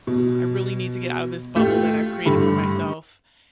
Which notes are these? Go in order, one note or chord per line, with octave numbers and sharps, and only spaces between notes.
B2
A3 F4 G4
G2 D3